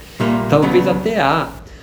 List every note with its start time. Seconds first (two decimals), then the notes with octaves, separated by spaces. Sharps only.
0.20 C2 A#2 G3 A#3
0.62 C#3 F#3 B3 D4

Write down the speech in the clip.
Talvez até há,